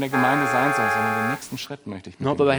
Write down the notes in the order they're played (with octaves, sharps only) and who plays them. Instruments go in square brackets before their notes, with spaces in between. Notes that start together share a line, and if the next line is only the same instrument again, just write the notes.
[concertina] G#4 A4 C#5 F5 G5 G#5